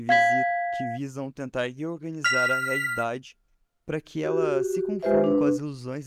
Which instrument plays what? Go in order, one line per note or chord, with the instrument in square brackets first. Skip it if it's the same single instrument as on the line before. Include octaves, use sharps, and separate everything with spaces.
[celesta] F5 G#6 B6
[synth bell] F6 B6
[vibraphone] F#4 G4
G#3 F4 G4 B4 C5 E5
D4 B4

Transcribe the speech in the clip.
visi que visam tentar reorganizar a realidade para que ela se conforme com as ilusões